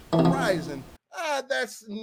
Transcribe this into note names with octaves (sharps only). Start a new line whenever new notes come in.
E3
C3
F3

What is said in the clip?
Horizon, uh, that's